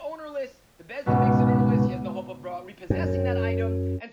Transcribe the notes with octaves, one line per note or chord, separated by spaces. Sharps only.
C#2 G#2 B2 B3
F#2